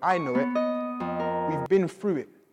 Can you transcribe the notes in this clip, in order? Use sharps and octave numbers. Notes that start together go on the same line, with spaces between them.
C#6
B3
D#5
F2
A#4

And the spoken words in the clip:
I know it. We've been through it.